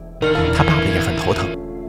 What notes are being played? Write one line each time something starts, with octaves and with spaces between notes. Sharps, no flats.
D3 D#3 A#4 D5 F6
E3 A4
A#4 E5 G#6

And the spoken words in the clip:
他爸爸也很头疼，